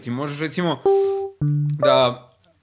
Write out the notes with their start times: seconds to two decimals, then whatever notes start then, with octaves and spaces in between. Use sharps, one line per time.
0.86 G4
1.41 D3
1.83 D5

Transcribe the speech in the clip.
Ti možeš recimo da